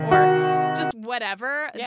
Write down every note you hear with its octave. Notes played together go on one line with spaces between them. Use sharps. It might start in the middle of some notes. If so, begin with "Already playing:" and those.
Already playing: C3 D#3
F#4